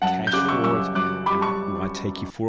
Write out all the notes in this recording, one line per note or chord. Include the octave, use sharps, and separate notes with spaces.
F#2 F#5 A5
G6
C#3 D6 F#6
C#6 E6
F#2 C#6 E6
F#2 D6 F#6
G3 B5 D6
A5 C#6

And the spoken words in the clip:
cash for it, and it might take you four